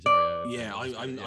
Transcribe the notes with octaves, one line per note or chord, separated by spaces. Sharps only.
D5